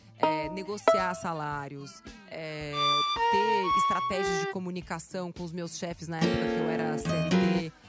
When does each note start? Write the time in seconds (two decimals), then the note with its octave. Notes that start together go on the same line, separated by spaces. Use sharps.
0.23 D#4
0.88 E5
2.76 D6
3.19 A#4
3.64 C#6
4.12 G4
6.21 A#3 C4 C#4 F4 A4
7.05 E2 D#5
7.31 F#3 C4 F4 G#4 A#4 B4